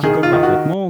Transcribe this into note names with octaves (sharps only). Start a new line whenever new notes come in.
D#3 G#4
F4
D#3
F#4